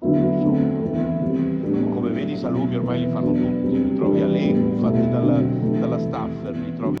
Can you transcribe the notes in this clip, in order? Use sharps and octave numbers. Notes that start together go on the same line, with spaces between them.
D3 F#3 B3 E4
D3 A3 C4
E3 B3 E4
C3 E3 G3 C4
A2 G3 B3 D4
F#3 A3 E4
B2 F#3 C4 E4
E3 B3 E4
F#3 B3 D4
C3 G3 C4
E3 G3 D4
A2 G3 B3
B2 A3 E4
D3 F#3 C4
C3 E3 A3 E4
E3 A3 E4
E3 B3 E4
D3 F#3 C4